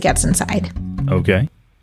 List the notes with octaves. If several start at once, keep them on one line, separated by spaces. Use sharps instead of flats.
E1
F2
F#2
C#3
F2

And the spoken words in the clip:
gets inside. Okay.